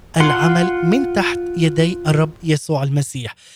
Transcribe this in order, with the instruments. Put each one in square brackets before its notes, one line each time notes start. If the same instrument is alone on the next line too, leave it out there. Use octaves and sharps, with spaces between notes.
[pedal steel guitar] F4 F#5 C6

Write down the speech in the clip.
العمل من تحت يدي الرب يسوع المسيح.